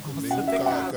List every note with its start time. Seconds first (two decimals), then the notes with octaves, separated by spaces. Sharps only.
0.12 C#4
0.31 F#5
0.48 F#4 E5
0.66 F#5